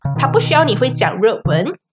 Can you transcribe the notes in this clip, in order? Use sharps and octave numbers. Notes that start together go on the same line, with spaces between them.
C#3
B2 D#3
C#3 E3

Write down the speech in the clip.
它不需要你会讲日文。